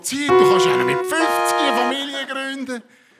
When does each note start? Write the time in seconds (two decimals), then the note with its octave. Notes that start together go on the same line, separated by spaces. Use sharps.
0.29 F4 F#4 B4 F5
1.19 F4 A#4 D#5 G#5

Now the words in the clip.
Zeit, du kannst ja noch mit 50 eine Familie gründen.